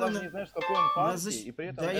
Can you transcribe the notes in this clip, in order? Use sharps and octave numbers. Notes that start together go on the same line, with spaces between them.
G6
C5 A5
D5 C#6